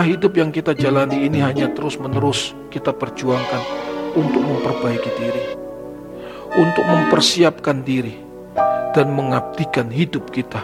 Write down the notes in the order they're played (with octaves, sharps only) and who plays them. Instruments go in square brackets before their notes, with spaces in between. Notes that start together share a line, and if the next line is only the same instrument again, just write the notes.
[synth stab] F#6
C3 D4 F#6 C7
C#4 D4 F4 G#4 D#5
G#2 C#4
B3 D4 D#4 F4 G#4
A2
[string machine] C#5 F#5 G#5 B5 C6 D6
D4 A#4
B3 C#4 F4 A4 B4
A#4 D#5 C#6
C5 C#5
[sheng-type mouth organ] D#5 A5
[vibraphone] A#3 D4 G4 [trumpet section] D#4
[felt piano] D#5 E5 G5 D6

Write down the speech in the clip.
hidup yang kita jalani ini hanya terus-menerus kita perjuangkan untuk memperbaiki diri, untuk mempersiapkan diri, dan mengabdikan hidup kita